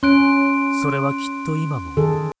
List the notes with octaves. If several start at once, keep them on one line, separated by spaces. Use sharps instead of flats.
C#4 C6 F#6 D7
D#3 G#4 A4